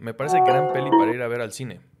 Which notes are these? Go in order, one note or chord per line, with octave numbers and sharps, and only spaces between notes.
A3 F#4 D#5
C5 F#5
E3 A3
E4